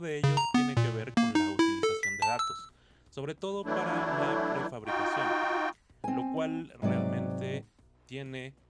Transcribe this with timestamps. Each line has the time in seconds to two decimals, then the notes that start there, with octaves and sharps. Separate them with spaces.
0.24 C#3
0.37 A#5
0.54 B3
0.77 A#2
1.17 A#3
1.35 D#4
1.59 E4
1.83 A4
2.03 B6
2.22 A5
2.39 E6
3.65 E3 F#3 A3 D4 E4
4.86 D#4 F4 F#4 G5
6.04 C4 G#5
6.82 G#2 C3 F#3 D5